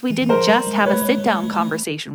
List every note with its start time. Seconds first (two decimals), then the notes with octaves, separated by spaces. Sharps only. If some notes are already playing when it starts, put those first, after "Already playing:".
0.10 E3
0.23 E3
0.29 F3 A#4 C5
0.49 G3
0.67 G#3
0.86 G#3 B4 C#5
0.93 A3
1.02 G#3
1.10 A3
1.18 G#3
1.27 A3
1.35 G#3
1.44 A3
1.52 G#3
1.61 A3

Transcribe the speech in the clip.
we didn't just have a sit down conversation